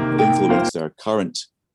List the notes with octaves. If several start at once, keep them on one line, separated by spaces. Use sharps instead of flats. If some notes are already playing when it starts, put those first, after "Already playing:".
Already playing: C3 D#3 A#3
G5
A#3 F4 C5 F5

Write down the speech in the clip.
influence their current